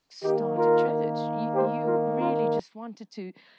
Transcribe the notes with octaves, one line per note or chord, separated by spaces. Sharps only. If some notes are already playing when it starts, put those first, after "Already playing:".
D#3 A#3 D#4 G4
F4 A#4
G4 C5
F4 A#4
F4 A#4